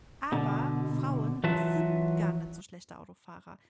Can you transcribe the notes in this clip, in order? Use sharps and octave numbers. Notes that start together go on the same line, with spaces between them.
B2 D3
E3 F#3 F4 B4 E5 A5